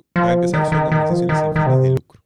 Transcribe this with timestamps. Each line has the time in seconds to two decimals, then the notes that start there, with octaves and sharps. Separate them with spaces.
0.16 F3
0.54 D#3
0.72 D#3
0.92 D#3
1.10 F3
1.29 D#3
1.56 D#3
1.66 C3